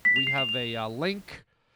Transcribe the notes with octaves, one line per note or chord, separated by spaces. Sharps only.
B6
F7
C7
F7
F7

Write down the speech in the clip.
We have a, uh link